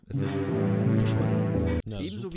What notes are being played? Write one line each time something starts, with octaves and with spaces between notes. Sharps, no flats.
G2 C#3
A2 E3 G3
A2 C#3
E3 G3
E2